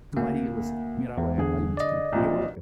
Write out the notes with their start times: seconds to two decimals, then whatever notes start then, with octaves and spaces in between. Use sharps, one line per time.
0.17 D2 A#3
1.18 E2
1.38 D3 G#4
1.77 D5 D#5
2.12 C2 A#2 F3